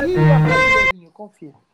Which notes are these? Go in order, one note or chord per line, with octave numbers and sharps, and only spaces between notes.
D#3
C5